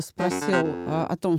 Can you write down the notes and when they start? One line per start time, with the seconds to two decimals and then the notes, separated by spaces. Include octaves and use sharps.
0.19 F3
0.30 F#2
0.41 D3
0.52 C3
0.63 F2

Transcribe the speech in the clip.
спросил а, о том,